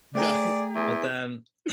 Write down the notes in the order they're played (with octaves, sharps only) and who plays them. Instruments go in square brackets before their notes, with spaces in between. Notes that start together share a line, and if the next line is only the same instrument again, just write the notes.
[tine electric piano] A3 G5 A#5 [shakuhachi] G#4 [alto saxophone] D5
[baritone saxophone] E2 [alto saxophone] E5